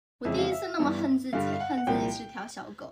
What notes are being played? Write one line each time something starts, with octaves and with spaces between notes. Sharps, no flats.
F2 C#3 E3 G#3 C4 E5
F5
E5
G2 E3 G3 B3
G2 D3 G3 F5
F5
F#5
F#5
C2 A#2 F3 A#3 G5